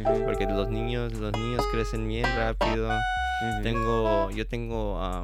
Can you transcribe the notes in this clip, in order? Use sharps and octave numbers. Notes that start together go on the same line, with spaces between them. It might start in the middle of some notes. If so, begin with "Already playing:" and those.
G4 A4 E5 G5
G#4
G#4
C4 G4
G3 A3 D#4 A4
F#5
C#5
E4